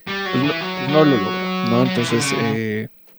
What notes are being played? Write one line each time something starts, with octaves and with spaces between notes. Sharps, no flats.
G3
F#3
E3
F#3
F#3
F#3
E3
D3
C#3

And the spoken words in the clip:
pues no, pues no lo logró, ¿no? Entonces eh,